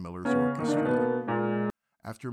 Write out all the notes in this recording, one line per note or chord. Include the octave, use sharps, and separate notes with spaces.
C#3 B3 C#4
D#3 A#3 D#4
D3 D4
D#3 D#4
B2 B3
A#3
A#2 G#3 A#3